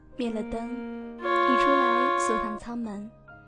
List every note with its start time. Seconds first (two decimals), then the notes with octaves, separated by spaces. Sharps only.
0.22 A#3
1.22 F4 C#5